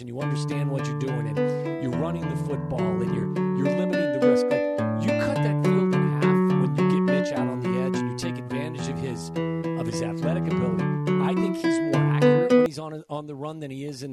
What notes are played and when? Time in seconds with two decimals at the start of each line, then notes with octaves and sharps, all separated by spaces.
0.21 D3
0.51 D3
0.79 D3
1.08 D3
1.37 B3
1.65 E4
1.93 E2
2.22 D3
2.50 E2
2.78 F#3
3.07 D3
3.36 F#3
3.65 D4
3.93 D4
4.22 B3
4.51 D4
4.78 A2
5.08 D4
5.36 D3
5.64 F#3
5.93 D3
6.22 F#3
6.50 D3
6.78 F#3
7.08 D4
7.36 B2
7.64 F#3
7.94 B2
8.22 B2
8.50 B2
8.79 E2
9.07 E2
9.36 E3
9.64 E3
9.93 E3
10.22 E2
10.50 F#3
10.79 D3
11.07 F#3
11.37 E4
11.64 E4
11.93 D3
12.22 B3
12.50 B3